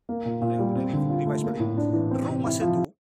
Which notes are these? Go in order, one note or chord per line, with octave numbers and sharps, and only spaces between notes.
A#3
A#2
A#2
G3
C4
D3
F4
A3
A#3
A2
D4
E3
C4
C3
E4
F3